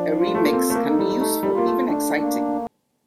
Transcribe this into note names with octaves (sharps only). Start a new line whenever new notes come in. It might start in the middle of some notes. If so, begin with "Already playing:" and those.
Already playing: F3 D4
F4
G3
A3
A#3
C4 A4
A3
A#3
D#4
G3
G3
A3 A4
G3
A#3 F4
A3
A3 D4
A#3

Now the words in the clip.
a remix can be useful, even exciting.